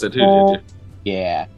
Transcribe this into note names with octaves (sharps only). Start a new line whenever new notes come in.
G3